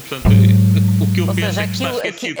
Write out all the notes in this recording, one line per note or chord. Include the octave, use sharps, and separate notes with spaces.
G#2 F#3